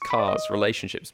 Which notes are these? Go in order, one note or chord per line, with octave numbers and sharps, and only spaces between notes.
C#6
B5
D5
D#5